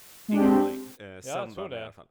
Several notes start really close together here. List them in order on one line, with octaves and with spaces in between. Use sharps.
G#3 D4 G4 C4